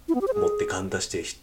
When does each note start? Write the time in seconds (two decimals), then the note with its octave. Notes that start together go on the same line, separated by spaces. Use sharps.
0.08 E4
0.15 B3
0.21 G4
0.28 C5
0.34 G#4